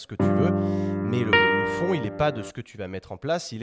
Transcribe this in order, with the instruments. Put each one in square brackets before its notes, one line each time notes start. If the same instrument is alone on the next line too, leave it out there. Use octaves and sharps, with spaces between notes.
[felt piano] G2 F3
[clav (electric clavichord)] A#4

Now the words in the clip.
ce que tu veux, mais le, fond, il n'est pas de ce que tu vas mettre en place, il